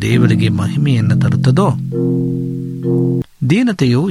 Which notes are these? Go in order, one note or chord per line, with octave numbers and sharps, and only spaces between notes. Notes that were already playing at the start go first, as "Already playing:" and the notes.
C3 F3 A3 D#4
C3 F3 A3 D#4
C3 F3 C4 F4 A#4
C3 F3 C4 F4 A#4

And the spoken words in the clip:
ದೇವರಿಗೆ ಮಹಿಮೆಯನ್ನು ತರುತ್ತದೋ? ದೀನತೆಯು